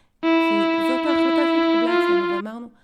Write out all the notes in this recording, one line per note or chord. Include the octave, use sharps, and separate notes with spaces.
E4
E4
F4